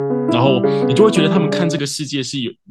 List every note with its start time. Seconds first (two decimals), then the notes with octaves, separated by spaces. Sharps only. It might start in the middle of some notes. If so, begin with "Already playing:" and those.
Already playing: C#3
0.10 B3
0.28 E4
0.45 G3
0.63 C#3
0.81 B3
0.98 E4
1.16 G3
1.34 C#3
1.51 D4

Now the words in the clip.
然后你就会觉得他们看这个世界是有